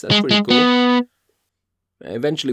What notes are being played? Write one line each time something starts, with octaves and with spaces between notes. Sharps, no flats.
G#3
G#3
B3